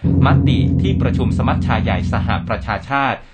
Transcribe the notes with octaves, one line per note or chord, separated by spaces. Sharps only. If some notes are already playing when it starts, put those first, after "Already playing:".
C2 F2 C#3